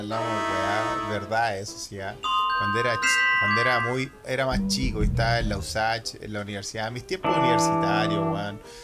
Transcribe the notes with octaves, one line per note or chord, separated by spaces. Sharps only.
A3 D#4 E4
C6 D#6 F7
G6
F6 G6 B6 C7 E7 F7
C6 B6
D6 G#6
G3
E3
D#1 B1
D#2
E3 D4